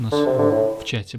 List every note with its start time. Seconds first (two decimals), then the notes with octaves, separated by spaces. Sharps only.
0.12 D3
0.26 C3
0.39 D3
0.51 A2